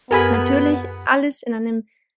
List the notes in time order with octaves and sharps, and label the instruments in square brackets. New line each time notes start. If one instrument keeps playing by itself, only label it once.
[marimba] F#2 G4 A4 [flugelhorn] B3 [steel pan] A#4 G#5 B5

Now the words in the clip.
Natürlich alles in einem